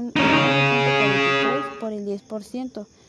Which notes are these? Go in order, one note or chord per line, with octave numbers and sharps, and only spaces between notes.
C#4 D#4
G#4 C#5